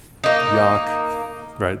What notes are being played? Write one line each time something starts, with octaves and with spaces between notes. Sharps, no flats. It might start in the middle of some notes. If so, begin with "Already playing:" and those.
A#3 D#4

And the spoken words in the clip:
yuck, right?